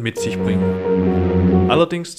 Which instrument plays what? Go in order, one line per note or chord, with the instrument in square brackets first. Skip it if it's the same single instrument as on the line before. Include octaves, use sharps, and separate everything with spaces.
[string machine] F#2 [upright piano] A#4
[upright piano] A#4
A#4
[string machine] F2 [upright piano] A#4
[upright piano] F#4
[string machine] F#2
[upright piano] A#4
[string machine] G#2 [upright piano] F#4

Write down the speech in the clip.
mit sich bringen. Allerdings